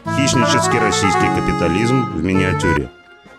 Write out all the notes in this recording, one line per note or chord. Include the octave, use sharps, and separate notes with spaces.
G#2 E3 A3 E4
E4
D4
E4
F#4
G#4
F#4
A4
G#4
F#4
C#3 F#3 C#4 E4 G#4
F#2 D3 A3 D4 A4
B4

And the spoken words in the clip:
Хищнический российский капитализм в миниатюре.